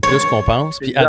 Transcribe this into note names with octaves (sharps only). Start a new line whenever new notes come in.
C#5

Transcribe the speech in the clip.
plus qu'on pense. Puis, Exact.